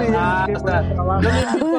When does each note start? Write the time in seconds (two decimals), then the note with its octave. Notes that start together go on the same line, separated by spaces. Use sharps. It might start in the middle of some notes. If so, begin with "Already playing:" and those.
Already playing: C#2 G#2 C#5 F5
0.21 C3
0.67 F1
1.13 F2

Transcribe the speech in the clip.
y ella Yo le invito